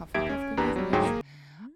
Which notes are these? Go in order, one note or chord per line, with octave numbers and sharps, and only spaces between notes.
D#2 G4 E5 G#6 D7
C#4
E2 D4 G4 B4 A#5
F#3 G3
D2 G#2 F#3 G#4 G5
A#3 G#4 A#5